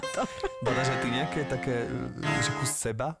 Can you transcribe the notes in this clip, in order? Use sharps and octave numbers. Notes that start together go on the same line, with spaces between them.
C5
F2 A2 C3
F2
D3 G#3 E4